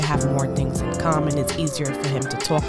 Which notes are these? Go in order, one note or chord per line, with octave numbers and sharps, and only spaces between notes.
C2 F2 C3 F3